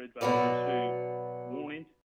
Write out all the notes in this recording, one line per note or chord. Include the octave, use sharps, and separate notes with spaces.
B2 F#3 F#4 B4 D5